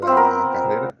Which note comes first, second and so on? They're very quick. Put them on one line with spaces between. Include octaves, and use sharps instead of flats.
F4 C4 B3 A#4